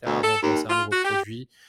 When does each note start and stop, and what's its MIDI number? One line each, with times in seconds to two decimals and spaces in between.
0.05 0.20 38
0.22 0.37 69
0.42 0.60 39
0.70 0.83 65
0.91 1.00 66
1.05 1.19 67